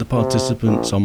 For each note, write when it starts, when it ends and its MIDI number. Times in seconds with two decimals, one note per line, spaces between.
0.15 0.51 48
0.64 0.86 34